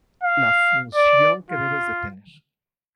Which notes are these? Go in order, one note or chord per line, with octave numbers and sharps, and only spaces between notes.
F5
D5
F4